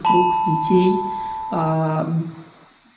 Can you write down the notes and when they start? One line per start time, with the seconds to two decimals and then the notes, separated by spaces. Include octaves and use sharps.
0.05 A5 B5